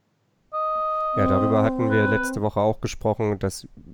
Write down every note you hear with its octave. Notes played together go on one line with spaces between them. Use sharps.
D#5
C4
B4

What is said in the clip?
Ja, darüber hatten wir letzte Woche auch gesprochen, dass